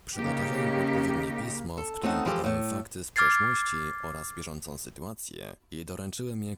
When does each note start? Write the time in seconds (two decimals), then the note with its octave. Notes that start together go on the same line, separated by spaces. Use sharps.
0.15 C#3 A#3 D#4 G4
1.78 A4
2.03 A3 C4 C#4 D#4 A4 F#5
2.25 E3 F3 G#3 G4 A4
2.44 A2 A3
3.16 D6 F6 G#6 A6 C7